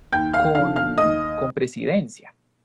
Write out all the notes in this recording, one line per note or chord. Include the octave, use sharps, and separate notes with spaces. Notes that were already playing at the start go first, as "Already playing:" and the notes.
D#2 G5 G6
F5 F6
D3 F3 F5 F6
F5 F6
D#2 D#5 D#6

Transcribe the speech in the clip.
con, con presidencia.